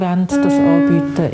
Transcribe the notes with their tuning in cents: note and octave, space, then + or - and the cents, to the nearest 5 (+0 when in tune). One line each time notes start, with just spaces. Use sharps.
C#4 +35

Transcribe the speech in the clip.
wollen, das anbieten,